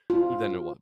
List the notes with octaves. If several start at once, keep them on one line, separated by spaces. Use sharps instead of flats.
F4